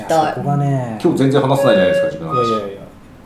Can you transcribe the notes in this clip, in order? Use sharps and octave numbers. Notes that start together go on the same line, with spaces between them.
C#5
D#6